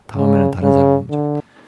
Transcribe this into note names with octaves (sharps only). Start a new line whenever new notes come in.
C#3
C#3
D3